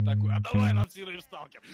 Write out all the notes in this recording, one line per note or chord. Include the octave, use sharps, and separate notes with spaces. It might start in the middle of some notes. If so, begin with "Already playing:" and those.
Already playing: G#2
G#2 G#3